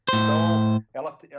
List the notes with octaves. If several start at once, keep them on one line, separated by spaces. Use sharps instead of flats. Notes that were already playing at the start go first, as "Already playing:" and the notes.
A2 C5